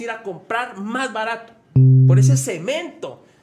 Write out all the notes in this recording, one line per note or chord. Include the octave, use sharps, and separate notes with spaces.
C3